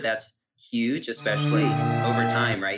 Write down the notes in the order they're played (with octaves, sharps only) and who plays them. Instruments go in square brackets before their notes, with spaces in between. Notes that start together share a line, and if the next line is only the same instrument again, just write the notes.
[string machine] D3 D#6
[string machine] A#2 E5 [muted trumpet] G5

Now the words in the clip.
That's huge, especially huge. over time, right?